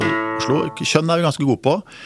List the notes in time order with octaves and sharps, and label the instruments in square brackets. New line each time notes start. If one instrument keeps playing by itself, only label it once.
[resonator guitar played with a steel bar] A2